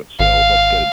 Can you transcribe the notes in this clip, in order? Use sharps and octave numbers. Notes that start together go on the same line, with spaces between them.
G#1 F5